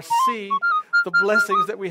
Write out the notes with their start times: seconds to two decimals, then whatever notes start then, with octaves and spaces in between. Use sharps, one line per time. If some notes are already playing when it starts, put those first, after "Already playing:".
0.10 A#5
0.19 C6
0.51 C#6
0.62 F6
0.72 D#6
0.93 F6
1.14 F6
1.35 F6
1.51 C#6
1.55 D#6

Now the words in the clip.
see the blessings that we